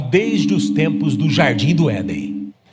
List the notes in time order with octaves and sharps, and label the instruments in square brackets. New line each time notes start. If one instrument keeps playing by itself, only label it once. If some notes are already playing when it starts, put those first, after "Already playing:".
[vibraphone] G#3 C#4 D4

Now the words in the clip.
desde os tempos do jardim do Éden,